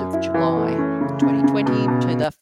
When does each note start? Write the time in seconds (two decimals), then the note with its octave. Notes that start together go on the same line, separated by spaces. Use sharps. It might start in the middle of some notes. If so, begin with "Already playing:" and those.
Already playing: F#2
0.13 E4
0.34 E3
0.57 A3
0.79 C#4
1.01 C#3
1.22 C#3
1.44 C#3
1.66 B2
1.88 B2